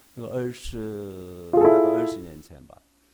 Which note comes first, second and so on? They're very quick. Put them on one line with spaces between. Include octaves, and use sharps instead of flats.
F4 G#4 A4 E4